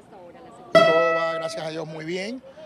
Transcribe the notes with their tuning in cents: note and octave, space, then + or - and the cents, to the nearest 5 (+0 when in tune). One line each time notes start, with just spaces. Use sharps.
E5 -15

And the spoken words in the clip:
todo va, gracias a Dios, muy bien.